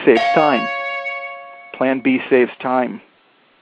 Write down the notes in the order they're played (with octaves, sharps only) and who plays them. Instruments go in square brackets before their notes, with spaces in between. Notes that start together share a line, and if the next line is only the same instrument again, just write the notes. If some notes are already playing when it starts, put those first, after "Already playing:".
[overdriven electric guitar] C#5 [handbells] F5